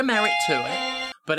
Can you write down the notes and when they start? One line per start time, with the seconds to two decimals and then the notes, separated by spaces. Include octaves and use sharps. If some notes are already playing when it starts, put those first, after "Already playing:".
0.12 F5 G#5
0.65 C4 F5